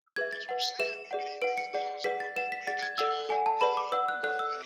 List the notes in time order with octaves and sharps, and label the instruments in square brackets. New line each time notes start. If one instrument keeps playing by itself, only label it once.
[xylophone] G#4 B4 E5 G#6
A6
B4 F#5
G#4 B4 E5 E7
G#4 D5 F#5
B4 F#5 D7
C#7
G#4 D5 F#5
G#4 B4 D5 F#5 B6
A6
B4 F#5 E7
B6
G#4 D5 F#5 A6
G#6
A4 D5 F#5 E6
A4 D5 F#5 G#5
A5
G#4 B4 D5 F#5 B5
D6
B4 D5 F#5 E6
F#6
A4 D5 F#5 F#6
E6